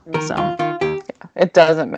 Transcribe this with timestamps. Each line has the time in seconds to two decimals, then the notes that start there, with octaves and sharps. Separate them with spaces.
0.14 D#3 A#4
0.37 D#2 F4
0.59 D#3 F4
0.81 D#2 G4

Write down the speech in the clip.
Mm-hmm. So, yeah, it doesn't.